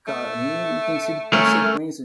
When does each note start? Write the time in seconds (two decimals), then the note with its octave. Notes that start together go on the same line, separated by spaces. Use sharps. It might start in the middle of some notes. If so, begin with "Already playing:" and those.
0.08 A3
1.33 A3 C#4 A#4